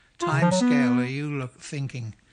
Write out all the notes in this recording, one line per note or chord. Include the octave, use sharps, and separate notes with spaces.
F4
C#3
F3
F#3
B3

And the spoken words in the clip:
time scale are you look, thinking?